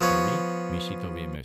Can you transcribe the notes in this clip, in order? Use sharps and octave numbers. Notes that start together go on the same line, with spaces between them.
F3 B3 C#5